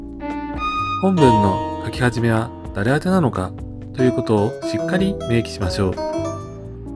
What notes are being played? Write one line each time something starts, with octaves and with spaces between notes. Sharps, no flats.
D4
D#6
D#3 A#5
E4
C#3
E4
E3
E5
F#3
D#4
E4
D5